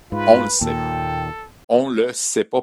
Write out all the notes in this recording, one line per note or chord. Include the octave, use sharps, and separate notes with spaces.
G#2 F4 B4
D#2 A#2 A4 G5